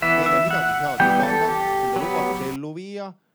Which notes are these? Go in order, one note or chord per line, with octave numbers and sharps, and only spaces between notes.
E3 B3 E5
E5
F#5
E3 G3 B3 G5
A4
G4
F#3 B3